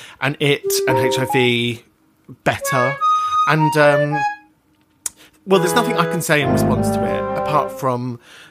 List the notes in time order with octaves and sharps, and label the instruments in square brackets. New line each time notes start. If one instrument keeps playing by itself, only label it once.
[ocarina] G4
[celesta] D#4 C5 A#5
G#5
[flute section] C#5
D#6
A#5
D5
G#5
[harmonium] E3 G#4 B4
[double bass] G#1 A3 [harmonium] C3 D#3 F4
[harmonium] G3
[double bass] C4